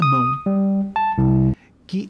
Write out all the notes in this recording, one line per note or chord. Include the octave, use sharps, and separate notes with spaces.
D#6
G3
A5
C2